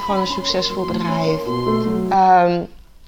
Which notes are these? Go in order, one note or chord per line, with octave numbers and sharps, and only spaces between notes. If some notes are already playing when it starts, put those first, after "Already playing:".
Already playing: B5
C#4
C#4 C6
A#3
F#3
A2
C#4
A#3
B2 C6
A3
F#3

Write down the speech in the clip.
van een succesvol bedrijf. Um,